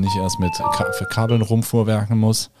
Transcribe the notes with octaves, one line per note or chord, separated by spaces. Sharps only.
A#5
A5 E7
D5 A5 A#5 D6
A#4 C5 F#5 F6
F6
A4 F#7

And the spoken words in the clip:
nicht erst mit Ka Kabeln rumfuhrwerken muss.